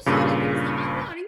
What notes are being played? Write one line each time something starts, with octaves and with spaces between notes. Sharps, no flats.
G2 A#2 C#3